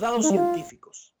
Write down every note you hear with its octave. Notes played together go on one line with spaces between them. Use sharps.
A3
D#4
G3
F4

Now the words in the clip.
dado científicos